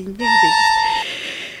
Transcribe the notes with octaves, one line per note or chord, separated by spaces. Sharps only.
A5 A#5